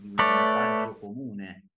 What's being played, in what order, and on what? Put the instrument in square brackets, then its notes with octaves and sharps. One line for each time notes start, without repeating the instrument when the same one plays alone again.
[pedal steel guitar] A3 B4 C#5 D5